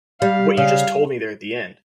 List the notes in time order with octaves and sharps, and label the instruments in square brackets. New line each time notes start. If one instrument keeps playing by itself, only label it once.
[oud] G3 [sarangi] F5
[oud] C#3 [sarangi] F5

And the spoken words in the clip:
what you just told me there at the end.